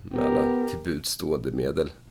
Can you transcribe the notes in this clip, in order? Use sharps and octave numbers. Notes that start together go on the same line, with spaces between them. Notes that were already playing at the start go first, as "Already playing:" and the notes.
B3 G4 A#4